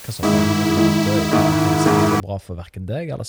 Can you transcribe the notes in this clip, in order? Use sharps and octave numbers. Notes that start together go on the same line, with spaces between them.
G#2 D#3 G#3 E4
G#2 D#3 G#3
G#2 D#3 G#3
G#2 D#3 G#3 E4